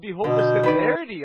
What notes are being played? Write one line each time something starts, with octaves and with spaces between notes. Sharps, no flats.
B2 D3
G6
D#3 B4 D5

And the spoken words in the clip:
behold the severity